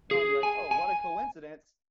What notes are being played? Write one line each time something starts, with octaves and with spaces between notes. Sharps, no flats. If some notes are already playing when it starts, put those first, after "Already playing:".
G#4
G#5
G#5